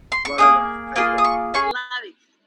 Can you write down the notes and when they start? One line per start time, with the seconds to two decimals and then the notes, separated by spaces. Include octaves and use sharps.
0.12 C6
0.25 C#6
0.38 A#3 D#4 G#4 D#6
0.96 A#3 F4 G#4 D#6
1.18 D#6
1.24 C#6
1.54 C#4 G#4 C#6